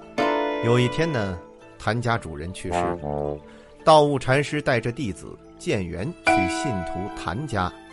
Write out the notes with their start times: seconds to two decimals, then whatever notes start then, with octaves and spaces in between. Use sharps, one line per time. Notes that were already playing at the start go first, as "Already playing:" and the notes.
0.18 D4 E4 F4 A4 B4 F5 A#5 C6
2.70 F2
3.00 D2
6.27 E4 F#5 D7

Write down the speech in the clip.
有一天呢，谭家主人去世了，道悟禅师带着弟子建元去信徒谭家。